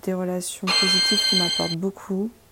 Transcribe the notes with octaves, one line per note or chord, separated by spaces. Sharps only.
G6 C7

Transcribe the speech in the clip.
des relations positives qui m'apportent beaucoup